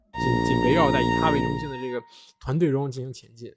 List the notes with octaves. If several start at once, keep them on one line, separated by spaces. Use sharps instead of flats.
A#1 A#5